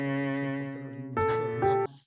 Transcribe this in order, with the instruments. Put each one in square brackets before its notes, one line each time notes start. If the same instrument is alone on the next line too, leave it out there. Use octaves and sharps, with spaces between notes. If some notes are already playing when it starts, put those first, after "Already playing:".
Already playing: [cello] C#3
[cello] A#2 [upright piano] A4
[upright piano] G4